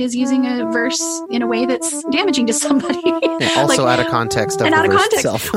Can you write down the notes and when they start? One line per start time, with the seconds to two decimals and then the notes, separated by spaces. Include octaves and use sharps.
0.17 C#4
0.58 E4
0.99 E4
1.28 G4
1.39 F4
1.79 E4
1.91 D4
2.03 E4
2.21 D4
2.61 D4
2.82 F4
3.02 E4
3.22 E4
3.42 E4
3.82 E4
4.23 G4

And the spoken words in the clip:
is using a verse in a way that's damaging to somebody. Yeah, also Like- out of context of and out of context.